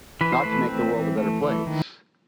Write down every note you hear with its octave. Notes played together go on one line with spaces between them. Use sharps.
E3 B4
C5
A3 B4
C4
E3
A3
E3
D#3